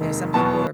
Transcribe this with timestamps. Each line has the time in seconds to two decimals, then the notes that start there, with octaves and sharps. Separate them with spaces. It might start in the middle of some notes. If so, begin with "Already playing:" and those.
Already playing: F1 D#2 D#3 G#3
0.34 E2 B2 F#3 B3 A5